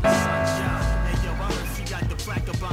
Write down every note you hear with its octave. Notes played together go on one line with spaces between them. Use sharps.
G#1 E5